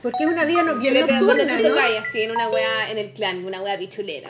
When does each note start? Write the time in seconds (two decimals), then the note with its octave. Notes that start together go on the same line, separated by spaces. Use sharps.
0.14 F#5
0.27 A#6
0.55 D#6
0.85 C#7
1.10 A#3
1.36 B6
1.59 A4
1.84 F6
2.05 B6
2.36 A#5
2.53 C5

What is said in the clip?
Porque es una vida no, bien Pero te- cuando nocturna, tú ¿no? tocáis así en una weá, en el clan, una weá pichulera.